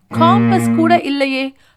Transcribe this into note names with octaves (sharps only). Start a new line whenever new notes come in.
A#2